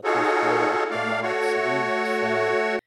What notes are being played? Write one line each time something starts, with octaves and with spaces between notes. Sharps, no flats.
D#4 F4 F#4 G#4 A4 C#5
A3 D5 F5
A3 F#4 C#5